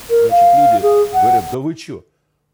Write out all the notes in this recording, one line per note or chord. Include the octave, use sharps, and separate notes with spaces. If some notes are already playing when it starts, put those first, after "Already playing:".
A#4
F5
G#4
F#5